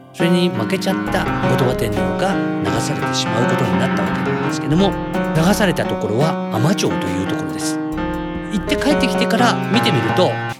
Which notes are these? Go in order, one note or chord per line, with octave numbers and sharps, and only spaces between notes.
F#3
G#2
G#2
A#2
C3
F#3
G#3
F#3
D#3
C3
C3
F3
F#3
F3
F#2
G#2
C3
C#3
D#3
F3
F#3
F#3
F#3
F#3
D#3
F3
D#3
D#3
F3
G#3
F#3
F#3
C3
A#2
A#2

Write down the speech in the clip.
それに負けちゃった後鳥羽天皇が流されてしまうことになったわけなんですけども流されたところは海士町というところです。行って帰ってきてから見てみると